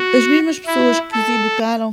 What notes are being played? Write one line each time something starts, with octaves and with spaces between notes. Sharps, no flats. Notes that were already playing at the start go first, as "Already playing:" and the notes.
Already playing: F#4
E4
A4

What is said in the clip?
as mesmas pessoas que os educaram,